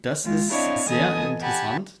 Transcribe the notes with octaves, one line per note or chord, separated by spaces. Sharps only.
E3 G#3 F4
C4 D4 E4 C#5 D#5 F5
E3 B3 A4 D#5 G#5 D#6
G4 F#5 G#5 A5 B5